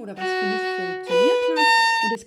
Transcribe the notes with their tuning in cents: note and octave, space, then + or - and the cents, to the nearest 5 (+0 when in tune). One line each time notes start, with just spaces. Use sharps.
F#4 +5
B4 -5
A#5 -40